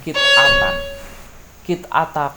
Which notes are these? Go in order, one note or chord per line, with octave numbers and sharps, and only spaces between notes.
C#5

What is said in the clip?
kit'atan Kit'ata